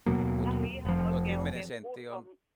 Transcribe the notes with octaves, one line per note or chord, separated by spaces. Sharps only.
D#2 B2 F#3 A#3
F1 F3